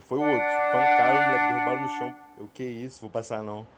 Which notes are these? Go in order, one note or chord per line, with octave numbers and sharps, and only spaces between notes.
D4 F#5